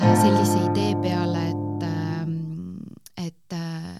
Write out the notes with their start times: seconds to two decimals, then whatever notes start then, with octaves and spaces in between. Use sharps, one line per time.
0.01 G#2 B2 D3 E3 F3